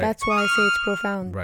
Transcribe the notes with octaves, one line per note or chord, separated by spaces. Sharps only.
C#6
D#6
F6